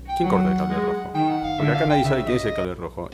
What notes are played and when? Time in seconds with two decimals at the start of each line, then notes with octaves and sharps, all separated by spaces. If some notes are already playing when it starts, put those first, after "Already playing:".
0.09 G5
0.23 F#3 F#5
0.69 G#3
1.14 D#3 G5
1.30 F#5
1.44 F5
1.59 D3 E5
1.75 F5
1.90 G5
2.04 C#3 E5
2.27 D#5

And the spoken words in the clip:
¿Quién corta el cable rojo? Porque acá nadie sabe quién es el cable rojo.